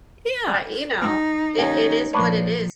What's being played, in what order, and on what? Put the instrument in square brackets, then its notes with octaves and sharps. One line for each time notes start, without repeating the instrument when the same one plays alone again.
[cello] D#4
[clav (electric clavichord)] D#2 [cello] C#4 D#4
[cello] A#2 F3 [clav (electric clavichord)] D4 B4 C#5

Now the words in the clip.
yeah, but, you know, it, it is what it is.